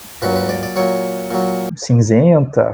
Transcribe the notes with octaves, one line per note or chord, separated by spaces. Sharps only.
A#2 F#3 B4
B4
D5
D5
A#2 F#3 C#5
A#2 F#3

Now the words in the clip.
é, cinzenta,